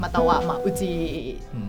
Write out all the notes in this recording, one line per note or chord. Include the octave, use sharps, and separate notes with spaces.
B3